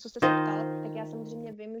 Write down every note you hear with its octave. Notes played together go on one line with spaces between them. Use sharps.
D#3 F4 C5 D#5